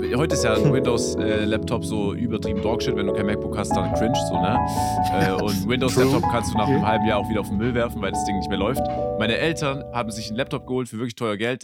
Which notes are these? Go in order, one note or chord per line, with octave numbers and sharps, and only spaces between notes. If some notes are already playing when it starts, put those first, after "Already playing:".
Already playing: E2 F#4
E2
G#3 C#5
B4
A4
D3 E4 G#4
E2
F#4 A4
E2
F#2 E4 G#4
G#3
E3
C#3
F#2
G#3
D2 A4 C#5
D2 E4 G#4
G#3 F#4 A4
D3 A4 C#5
D2
D2
A1 E5 G#5
A1 D5 F#5
E3 E5 G#5
G#2 F#5 A5
A1 G#5 B5
A1 F#5 A5
F#2 F#5 A5
F#2
E3
C#3
F#2
F#2
B1 G#5 B5
B1
F#5 A5
G#3
A2 F#5 A5
B1
B1
D2
D2
G#3
D3 F#5 A5
D2
D2
B1 D5 F#5
B4 D5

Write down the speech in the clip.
heute ist ja ein Windows-Laptop so übertrieben Dogshit. Wenn du kein MacBook hast, dann cringe, so, ne? Äh, und Windows-Laptop kannst du nach Okay. einem halben Jahr auch wieder auf den Müll werfen, weil das Ding nicht mehr läuft. Meine Eltern haben sich einen Laptop geholt für wirklich teuer Geld.